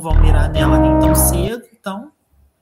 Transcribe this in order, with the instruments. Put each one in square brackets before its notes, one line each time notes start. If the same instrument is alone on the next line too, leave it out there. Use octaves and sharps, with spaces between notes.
[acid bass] D#1
[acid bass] C2 [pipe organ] D#4
[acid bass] C2